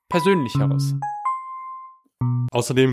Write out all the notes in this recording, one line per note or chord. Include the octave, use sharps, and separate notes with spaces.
B5
C#3
G#5
C6
B2